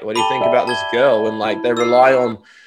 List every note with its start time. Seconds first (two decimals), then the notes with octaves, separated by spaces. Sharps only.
0.16 G4 A4 B5 D6 D#7 G7
0.41 D5 E5 G#5
0.67 A5 G#6 G7
1.44 E4
1.77 D5 D#5 F5 E6 C7
2.03 A#4 C#5 C#6